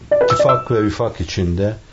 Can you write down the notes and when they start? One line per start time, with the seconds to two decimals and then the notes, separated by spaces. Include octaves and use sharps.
0.11 D5
0.21 B4
0.30 E6
0.39 D5
0.49 E6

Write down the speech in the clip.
ittifak ve vifak içinde